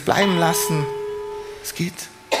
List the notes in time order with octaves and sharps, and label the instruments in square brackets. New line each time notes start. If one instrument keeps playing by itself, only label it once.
[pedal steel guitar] G#4 A4 B5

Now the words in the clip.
bleiben lassen. Es geht